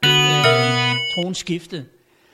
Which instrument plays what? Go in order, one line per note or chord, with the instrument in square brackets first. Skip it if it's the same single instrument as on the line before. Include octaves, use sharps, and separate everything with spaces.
[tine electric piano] D3 F#4 [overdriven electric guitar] B3 [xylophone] F#6 [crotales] F#7
[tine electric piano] B2 [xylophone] A#4 E5 F6 [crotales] C#7